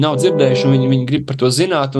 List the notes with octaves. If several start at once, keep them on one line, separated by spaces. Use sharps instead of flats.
G3 G#3 B4